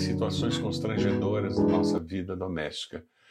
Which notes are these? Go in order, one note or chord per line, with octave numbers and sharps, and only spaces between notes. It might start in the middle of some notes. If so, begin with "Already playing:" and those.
Already playing: F#2 D3 F#3
C#3 E3 B3
G#2 G#3 B3 F#4 B4
E3 G#3 D4 G#4 B4